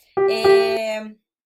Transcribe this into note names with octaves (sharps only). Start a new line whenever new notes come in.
G4
G4